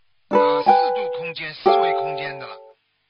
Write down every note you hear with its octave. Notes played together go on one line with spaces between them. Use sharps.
D4 A4 B4
B4 G5 G#5
G4 A4 C#5 F5